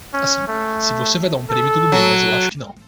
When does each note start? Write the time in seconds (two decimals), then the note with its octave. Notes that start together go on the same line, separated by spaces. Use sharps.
0.13 C#4
0.47 A3
1.49 A4
1.92 F#3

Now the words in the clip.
assim, se você vai dar um prêmio, tudo bem, mas eu acho que não.